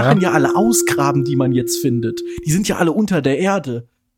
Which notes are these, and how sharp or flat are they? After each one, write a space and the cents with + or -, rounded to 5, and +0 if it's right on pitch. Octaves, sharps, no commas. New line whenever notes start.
F4 -15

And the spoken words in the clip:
Sachen ja alle ausgraben, die man jetzt findet. Die sind ja alle unter der Erde.